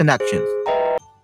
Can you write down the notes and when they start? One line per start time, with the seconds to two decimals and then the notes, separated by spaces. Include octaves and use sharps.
0.20 G#4 C5
0.66 B4 D#5 E5 G5 A#5